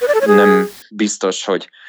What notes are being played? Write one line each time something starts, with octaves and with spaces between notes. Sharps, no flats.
B4
D5
A4
C#5
G#4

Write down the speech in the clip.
nem biztos, hogy